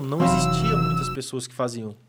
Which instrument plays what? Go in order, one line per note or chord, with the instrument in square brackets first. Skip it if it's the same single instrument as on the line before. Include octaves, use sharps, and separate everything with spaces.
[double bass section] F1 F#3 [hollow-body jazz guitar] E3 C#5 B5 [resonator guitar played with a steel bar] C4 F5 [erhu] E6